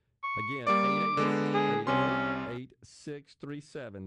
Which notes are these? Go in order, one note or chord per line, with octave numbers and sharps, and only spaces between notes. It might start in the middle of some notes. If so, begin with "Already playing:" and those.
C#6
G3 A#3 D5 D6
D3 G#3 B3
G#4
C2 C3 C#4 C6